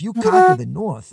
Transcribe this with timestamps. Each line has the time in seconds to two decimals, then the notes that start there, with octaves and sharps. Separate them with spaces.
0.15 A#3
0.23 A4
0.31 F#4